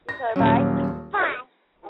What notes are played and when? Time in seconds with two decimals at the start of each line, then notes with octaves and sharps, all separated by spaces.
0.09 A#6
0.36 D#1 A#2 F#3 C#4